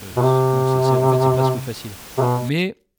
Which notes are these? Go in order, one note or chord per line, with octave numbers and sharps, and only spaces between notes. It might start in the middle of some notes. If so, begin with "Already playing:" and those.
B2
C3
C3
B2